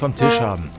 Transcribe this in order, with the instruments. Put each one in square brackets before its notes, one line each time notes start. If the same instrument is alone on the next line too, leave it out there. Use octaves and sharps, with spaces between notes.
[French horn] A#3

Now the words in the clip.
vom Tisch haben.